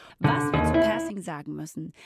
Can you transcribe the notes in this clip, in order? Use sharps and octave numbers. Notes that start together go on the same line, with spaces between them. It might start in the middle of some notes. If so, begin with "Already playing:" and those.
D3
D#2
E4